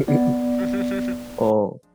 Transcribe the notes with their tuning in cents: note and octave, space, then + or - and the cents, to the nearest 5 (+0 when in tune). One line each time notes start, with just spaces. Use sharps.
B3 +0 D5 +0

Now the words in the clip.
おう。